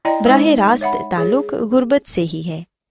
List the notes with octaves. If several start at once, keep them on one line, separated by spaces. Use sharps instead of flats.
E4 D5 D#5 G5 A#5
G#3 D#4 C5
C#5 E5 F#5 B5
G#4 C#5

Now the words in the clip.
बराह रास्त ताल्लुक गुर्बत से ही है।